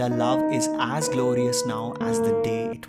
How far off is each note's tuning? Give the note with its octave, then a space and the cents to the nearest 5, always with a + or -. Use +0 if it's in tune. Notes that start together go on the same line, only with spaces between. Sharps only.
D#4 -5
B4 +0
A#3 -35